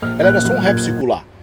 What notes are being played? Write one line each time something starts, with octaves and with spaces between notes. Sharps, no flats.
A#1 F6
A#2 F#6
F#3 F#6
A#2 G#6